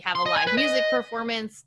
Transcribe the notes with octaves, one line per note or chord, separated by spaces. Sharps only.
C6
D#5
G#5
B4
D#5